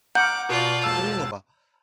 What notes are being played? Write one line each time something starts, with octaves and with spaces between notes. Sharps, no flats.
F#5 A#5 D6 F6 G6
B2 F4 D5
E1 A5 E6